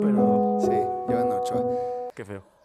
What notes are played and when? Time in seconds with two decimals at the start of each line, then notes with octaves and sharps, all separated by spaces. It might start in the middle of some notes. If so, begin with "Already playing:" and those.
Already playing: G#3
0.18 B3
0.63 F#4
1.08 B3
1.54 B3